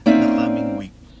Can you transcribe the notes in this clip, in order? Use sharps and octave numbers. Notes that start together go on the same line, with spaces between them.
A#3 C4 C#4 D#4 D5 E5